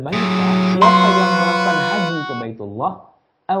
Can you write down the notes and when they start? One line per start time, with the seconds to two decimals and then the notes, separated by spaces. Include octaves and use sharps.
0.13 A2 C3 F#3 G#4
0.82 F4 F#4 B4 C6